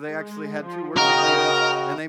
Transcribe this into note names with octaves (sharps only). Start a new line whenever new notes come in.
G#3
F3
C#3 F#4 A#4 D#5 G5